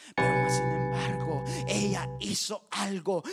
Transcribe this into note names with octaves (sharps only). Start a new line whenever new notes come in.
B1 C3 B4 G#5 A6 C#7